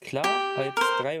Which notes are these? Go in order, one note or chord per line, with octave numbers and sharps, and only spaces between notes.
G4
A#4 C5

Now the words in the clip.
klar, aber jetzt 3